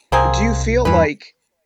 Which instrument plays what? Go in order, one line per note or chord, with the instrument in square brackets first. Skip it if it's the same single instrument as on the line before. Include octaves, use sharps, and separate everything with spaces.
[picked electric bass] C2 [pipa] A#3 C4 G#4
[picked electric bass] E2 G2 [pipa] E3 B4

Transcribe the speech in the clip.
do you feel like